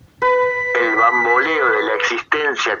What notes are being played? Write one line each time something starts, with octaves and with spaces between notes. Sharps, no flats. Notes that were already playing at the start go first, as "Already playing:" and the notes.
B4 B6